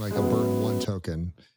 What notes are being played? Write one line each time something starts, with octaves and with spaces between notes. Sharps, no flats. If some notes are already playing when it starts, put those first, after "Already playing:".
G#3
F#2 F#3 B3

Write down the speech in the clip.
like a burn one token